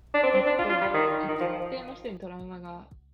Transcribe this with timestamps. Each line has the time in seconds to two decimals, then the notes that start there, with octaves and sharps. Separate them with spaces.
0.14 D4
0.23 C4
0.34 C4
0.46 D4
0.59 F4
0.69 F4
0.81 G3
0.94 D#3
1.28 D#3
1.40 F3